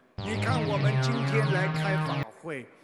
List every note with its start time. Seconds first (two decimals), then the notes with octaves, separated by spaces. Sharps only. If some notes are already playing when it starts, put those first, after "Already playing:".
0.18 G2
0.34 G#2
0.49 D#3
0.65 C#3
0.81 C3
1.12 C#3
1.43 D#3
1.74 D#3
2.06 C#3